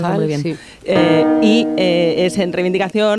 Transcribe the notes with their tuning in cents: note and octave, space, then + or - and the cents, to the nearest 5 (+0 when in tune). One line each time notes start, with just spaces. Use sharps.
D#3 +0 B3 -35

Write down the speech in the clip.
concejal, bien. y eh, es en reivindicación